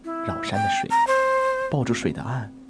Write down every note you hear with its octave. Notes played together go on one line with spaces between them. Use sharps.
E4
G5
A#5
C5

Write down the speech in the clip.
绕山的水，抱住水的岸，